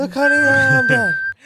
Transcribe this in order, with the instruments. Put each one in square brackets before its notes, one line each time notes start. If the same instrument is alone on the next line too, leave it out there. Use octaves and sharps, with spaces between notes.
[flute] G6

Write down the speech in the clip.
Look, honey, ah, I'm dead.